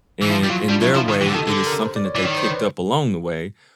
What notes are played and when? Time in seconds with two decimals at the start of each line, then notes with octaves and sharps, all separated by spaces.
0.22 E3
0.30 F3 E4
0.43 G3
0.49 F#3 F4
0.69 G3 D4
0.82 F#3 E4
0.95 F3 F4
1.09 D#3
1.21 E3 G4
1.28 D3
1.34 D#3 A4
1.47 D3
1.67 A#4
1.86 C5
1.96 D5
2.05 C#5
2.15 E3 D5
2.25 D#3 C#5
2.38 C5
2.51 B4